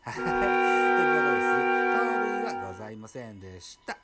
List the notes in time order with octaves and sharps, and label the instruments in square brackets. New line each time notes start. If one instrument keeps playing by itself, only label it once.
[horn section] B3 F#4 A#4 G5